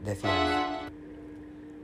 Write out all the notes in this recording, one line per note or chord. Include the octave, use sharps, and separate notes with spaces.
D4 F4 G#4 E5 F#5